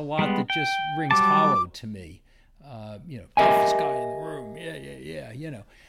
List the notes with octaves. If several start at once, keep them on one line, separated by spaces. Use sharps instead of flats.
G3 G#3 B3
G5
F#3 G3 A5 D6
G4 A#4 D#5 E5 G#5